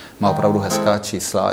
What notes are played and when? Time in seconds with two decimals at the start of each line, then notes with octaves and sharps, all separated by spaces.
0.25 D#3
0.70 G#3 C4 E4 A4